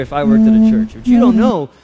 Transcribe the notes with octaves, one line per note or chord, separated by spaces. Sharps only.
A3
B3
A#3
B3
A3